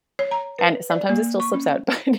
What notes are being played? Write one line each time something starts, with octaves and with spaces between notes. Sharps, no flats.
C#5
A#5
B4
D5
A#3
C#6
C#4